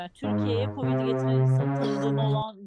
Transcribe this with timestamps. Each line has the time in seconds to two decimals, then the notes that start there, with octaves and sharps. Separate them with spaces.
0.24 G#2
0.82 C3
1.60 C#3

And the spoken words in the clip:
Yani Türkiye'ye Covid'i getiren insanı tanıdığıma olan